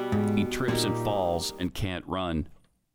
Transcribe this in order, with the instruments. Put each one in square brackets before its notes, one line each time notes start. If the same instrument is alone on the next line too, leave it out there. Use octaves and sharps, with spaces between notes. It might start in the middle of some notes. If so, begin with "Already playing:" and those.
Already playing: [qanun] B2 G3 B3
[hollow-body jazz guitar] G#2
[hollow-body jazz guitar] A#2 [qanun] G3 A#3 D#4